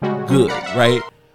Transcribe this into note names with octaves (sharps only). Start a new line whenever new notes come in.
C#3 G3 G#3 F#4
B2 F#3 C4 C#4
D5 F5 F#5 A#5 B5 C#7
E5 F#5
A#4 C6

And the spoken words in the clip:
good, right?